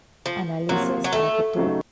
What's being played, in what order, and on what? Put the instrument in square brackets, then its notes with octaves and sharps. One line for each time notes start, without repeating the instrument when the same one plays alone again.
[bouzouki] F3
[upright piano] C3 F3 A#3 F4 [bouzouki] F#3
[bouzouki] F#3
A3
[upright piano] C#3 F#3 A3 D#4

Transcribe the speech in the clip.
analices, para que tú